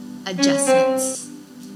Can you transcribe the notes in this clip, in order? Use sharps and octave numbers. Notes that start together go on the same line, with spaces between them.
C#4
C4